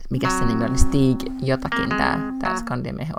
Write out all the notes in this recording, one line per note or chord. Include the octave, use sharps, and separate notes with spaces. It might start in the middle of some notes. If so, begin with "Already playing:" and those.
C#4
F#3 C4
C4
A#3 C4
G#3
F#3 A#3